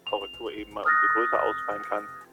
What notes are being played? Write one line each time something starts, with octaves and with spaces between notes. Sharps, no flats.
F7
D#6 F6 F#6 A6 A#6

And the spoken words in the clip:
Korrektur eben mal umso größer ausfallen kann,